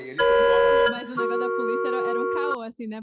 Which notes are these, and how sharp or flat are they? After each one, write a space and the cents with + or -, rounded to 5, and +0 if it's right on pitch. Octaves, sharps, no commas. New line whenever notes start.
A#4 +20 C#5 +0 B5 +20
F#4 +0 A#4 +0